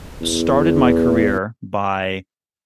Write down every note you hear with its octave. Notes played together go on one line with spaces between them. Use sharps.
E2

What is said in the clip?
started my career by